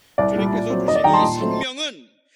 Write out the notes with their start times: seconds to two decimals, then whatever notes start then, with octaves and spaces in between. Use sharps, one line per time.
0.18 C2 D5
0.36 A#2 G3
0.53 A#2
0.70 F#3 C4
0.88 D#2 D#5
0.95 D5
1.04 D#3 G3 G5 A#5
1.13 A5 C6
1.21 A#2
1.40 F#3 A3 C4